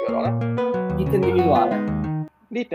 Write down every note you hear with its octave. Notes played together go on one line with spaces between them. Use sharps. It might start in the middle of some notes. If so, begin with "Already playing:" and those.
Already playing: C#5
A#3
A#2
A#3
B3 B4
F#3
D#2
C#3
F#2 A#4
B3 F#4
B3 F4
G#3 D#4
D#2
D#3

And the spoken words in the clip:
per ora? Ditta individuale. Ditta